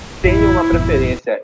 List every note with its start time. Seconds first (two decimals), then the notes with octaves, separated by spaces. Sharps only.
0.24 A1 F#2 E3 E4
0.72 G#1 F2 B2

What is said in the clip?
tenho uma preferência.